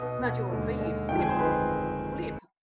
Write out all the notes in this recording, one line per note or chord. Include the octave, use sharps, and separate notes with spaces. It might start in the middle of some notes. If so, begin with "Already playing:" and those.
Already playing: B1 B2 B3 D#5 D#6
B1 B2 B3
D#2 D3 G#3
D#2 D3 G#3
G1 F2 D#3 G#3 G5
G#4 G#5
C5 C6
G1 F2 D#3 G#3 B4 B5